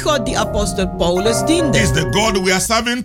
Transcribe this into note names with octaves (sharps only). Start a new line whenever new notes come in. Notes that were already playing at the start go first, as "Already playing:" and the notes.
Already playing: C3
D5 E5
E2
D#5 F5
F#2
F#3
F5
C3 D5 E5
C3 C#5
F#3
F#3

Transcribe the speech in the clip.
God die apostel Paulus diende. is the God we are serving